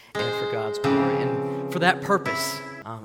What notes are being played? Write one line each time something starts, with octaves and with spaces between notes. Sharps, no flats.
G#3 C5
C#3 E3 F3 C4
E4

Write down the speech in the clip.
and for God's glory. And for that purpose, um,